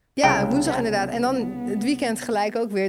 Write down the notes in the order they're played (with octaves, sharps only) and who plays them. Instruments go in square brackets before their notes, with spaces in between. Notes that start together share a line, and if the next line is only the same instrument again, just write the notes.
[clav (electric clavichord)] C2 C#3 [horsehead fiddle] B3 [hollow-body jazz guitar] G5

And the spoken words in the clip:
Ja, woensdag ja. inderdaad. En dan het weekend gelijk ook weer.